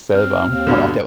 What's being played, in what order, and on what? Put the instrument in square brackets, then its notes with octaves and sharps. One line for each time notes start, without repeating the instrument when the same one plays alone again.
[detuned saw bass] C4 [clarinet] F6
[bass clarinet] D#2
[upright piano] G2 B2 D3